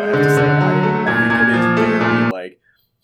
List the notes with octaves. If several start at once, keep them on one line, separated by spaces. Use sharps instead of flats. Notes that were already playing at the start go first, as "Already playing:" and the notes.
Already playing: G#3 G6
D3
D3
F#3
A3
A#2 G#6
A#2 G#6
F3
A3
A#2